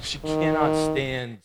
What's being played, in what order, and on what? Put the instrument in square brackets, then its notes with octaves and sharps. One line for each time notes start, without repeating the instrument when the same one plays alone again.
[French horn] D#3